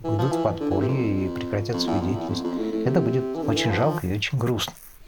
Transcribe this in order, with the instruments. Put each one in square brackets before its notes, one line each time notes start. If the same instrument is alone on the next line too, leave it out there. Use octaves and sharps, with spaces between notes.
[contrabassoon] E3
F3
E3
D3
E3
C3
F2
F2
E2
F2
E2
F2
F2
A2
A2
C3
E3
D3
E3
F3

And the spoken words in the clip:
Уйдут в подполье и прекратят свою деятельность. Это будет очень жалко и очень грустно.